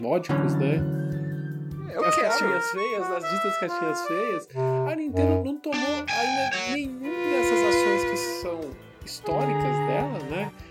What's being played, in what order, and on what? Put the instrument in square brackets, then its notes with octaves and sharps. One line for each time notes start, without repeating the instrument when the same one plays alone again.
[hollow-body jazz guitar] D3 E3 F#3 C#4
[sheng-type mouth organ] D#5
A#4
C#6
F#4
E5
F4
D5
[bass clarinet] C3
F#2
[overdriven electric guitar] D4
G5 G#5
C#5 F#5
[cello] F4 B4
[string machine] D3 A#5 [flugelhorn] G#4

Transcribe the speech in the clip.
módicos, né? Eu as quero. caixinhas feias, as ditas caixinhas feias, a Nintendo não tomou ainda nenhum dessas ações que são históricas dela, né?